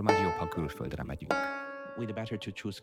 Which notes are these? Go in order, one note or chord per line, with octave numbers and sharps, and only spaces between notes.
A4
C#4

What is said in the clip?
már jobb, ha külföldre megyünk. With better to choose